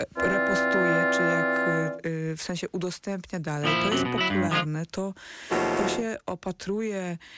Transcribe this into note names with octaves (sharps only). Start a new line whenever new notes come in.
E3 C4 F4 D5
A#2 F3 E4
F#2 C3 F#3
B2
F#3 E4
G2
F3 G#3 F4
D#2 B2 F3 F#3 A3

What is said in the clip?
repostuje, czy jak y, y, w sensie udostępnia dalej, to jest popularne, to, to się opatruje